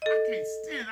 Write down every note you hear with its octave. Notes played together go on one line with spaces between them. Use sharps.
A4 D#5